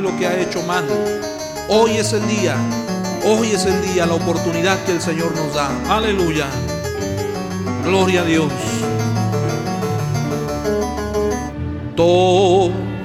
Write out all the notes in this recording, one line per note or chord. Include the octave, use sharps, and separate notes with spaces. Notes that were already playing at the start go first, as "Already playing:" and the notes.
A#2
G#3
A#2
D#4
G#4
G#3
G#4
D#4
D#4
G#4
G#3
D#4
D#4
A#2
D#4
A#2
D4
F#3
D4
G#4
F#3
F#3
G#4
G#4
F#3
F#3
D4
D4
D4
D4
F#3
G#4
D4
D4
B2
G#4
B2
G#4
D4
D4
D4
G#4
D4
G#4
F#3
F#3
B2
B2
F#3
D3
F#3
F#3
A#3
D3
A#3
F#3
D3
A#3
F#3
D3
D3
A#3
D3
D3
G#3
B3
G#3
G#3
B3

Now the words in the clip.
lo que ha hecho mal. Hoy es el día, hoy es el día, la oportunidad que el Señor nos da. Aleluya. Gloria a Dios. Todo